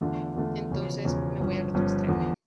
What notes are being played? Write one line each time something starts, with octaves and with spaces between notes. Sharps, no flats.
E2 D3 A3 D4 F4
E2 D3 A3 D4 F4
E1 E2 C#3 F3 C#4
E1 E2 C#3 F3 C#4
G1 G2 F3 C#4
G1 G2 F3 C#4
E2 D3 F3